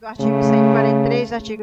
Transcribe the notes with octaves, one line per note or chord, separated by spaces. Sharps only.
C#3 A3